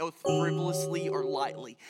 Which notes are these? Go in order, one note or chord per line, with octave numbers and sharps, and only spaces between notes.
D#3 F#4 G4 C#5